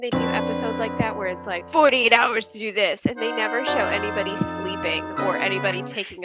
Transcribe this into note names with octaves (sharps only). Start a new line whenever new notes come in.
F2 D3 C4 F#4 B4 C#6
D#4 C5 F#5
F2 F#4 D5 A5 E6 A6
C#3 B3 B4 D#5 D#6 E6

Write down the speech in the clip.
they do episodes like that where it's like 48 hours to do this and they never show anybody sleeping or anybody taking